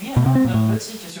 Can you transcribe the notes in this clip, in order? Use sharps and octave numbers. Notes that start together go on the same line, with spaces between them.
B2
C3
C4
A#2
A2